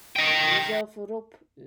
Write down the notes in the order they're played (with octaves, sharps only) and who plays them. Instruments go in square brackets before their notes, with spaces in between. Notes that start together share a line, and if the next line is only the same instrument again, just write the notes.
[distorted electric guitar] D#5 G5